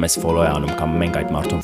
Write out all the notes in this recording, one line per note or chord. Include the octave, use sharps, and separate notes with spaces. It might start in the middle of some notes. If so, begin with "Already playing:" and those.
Already playing: F4 G#4
F3 G#3
B4
F3 G#3
F4
F3 G#3
F4
F#3 A#3
F3 G#3 G#4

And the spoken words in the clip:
մեզ follow է անում կամ մենք այդ մարդուն